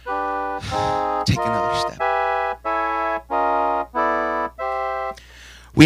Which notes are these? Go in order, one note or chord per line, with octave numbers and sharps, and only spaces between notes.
D4 G4 B4
C4 D#4 G#4
F4 A#4 D#5
G4 B4 E5 G#5
E4 A4 C#5 E5 G#5
C#4 F4 A#4 D#5
B3 E4 A4 D5
G4 C5 E5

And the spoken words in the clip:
take another step. We